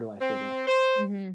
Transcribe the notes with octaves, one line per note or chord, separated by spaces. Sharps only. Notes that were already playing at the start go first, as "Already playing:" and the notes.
C4
C5